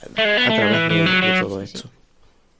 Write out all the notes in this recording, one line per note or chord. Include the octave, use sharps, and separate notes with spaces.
A3
G#3
B3
A3
G#3
E3
E3
F#3
F#3